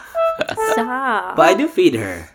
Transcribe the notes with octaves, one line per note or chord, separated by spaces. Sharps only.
E5
A4
E4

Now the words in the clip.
Stop. But I do feed her.